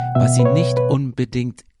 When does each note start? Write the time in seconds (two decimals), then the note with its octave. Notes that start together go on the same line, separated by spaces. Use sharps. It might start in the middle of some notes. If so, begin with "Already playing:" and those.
Already playing: B2 F#5 G5
0.15 B2 E5
0.39 B4
0.45 C#5
0.77 B4